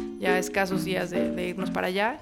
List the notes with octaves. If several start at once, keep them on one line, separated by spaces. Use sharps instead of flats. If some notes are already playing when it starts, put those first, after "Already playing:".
Already playing: A3 C#4 F4
B3 D#4 G#4
E3 G3 B3 D#4
A#3 D#4 F#4 A4 D5
F3 A3 C4